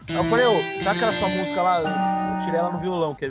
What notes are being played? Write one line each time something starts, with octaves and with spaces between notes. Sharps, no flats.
E3
G4
F3
D4
F#3 D#4 D5 D#5 G5 F#6 F7